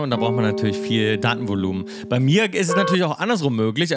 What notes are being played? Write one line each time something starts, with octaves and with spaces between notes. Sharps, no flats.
A3 G4
A#4 C5 C#6 G6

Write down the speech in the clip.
Und da braucht man natürlich viel Datenvolumen. Bei mir ist es natürlich auch andersrum möglich.